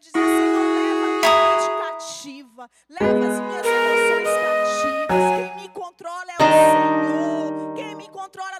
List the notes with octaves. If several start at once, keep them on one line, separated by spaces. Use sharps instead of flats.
E4 F#4 G#4
E4 A#5 B5 D#6
G#3 B3
A#4
D#5
F#3 G#5
D#3 G3 D4 D#4